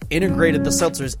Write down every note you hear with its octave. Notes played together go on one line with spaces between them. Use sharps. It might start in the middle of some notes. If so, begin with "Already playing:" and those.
G2 F3 C#4